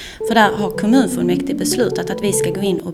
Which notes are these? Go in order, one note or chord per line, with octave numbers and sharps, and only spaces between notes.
A4
A3 B4
D3 A4
D3 A4
F#3 B4
A3 A4
D3 B3
D3
F#3 C#4
A3 D4
C#3 F#4
C#3
A4
E3
A3 B4
C#3
A4
C#3
F#3 G4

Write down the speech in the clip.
För där har kommunfullmäktige beslutat att vi ska gå in och